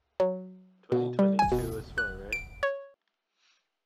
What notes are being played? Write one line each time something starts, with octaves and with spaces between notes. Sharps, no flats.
F#3
B2
G3
G#5
B2
F#6
D7
C#5